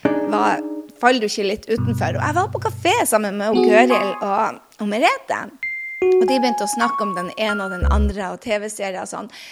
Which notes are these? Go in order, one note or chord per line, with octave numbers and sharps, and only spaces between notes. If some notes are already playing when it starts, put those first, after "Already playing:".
D4 D#4 G#4 D5
G2 B2
B3 F#4 G#4
G#5 C6 C#6 D#6
C7
F#4
G#5
C#6
F6
C#2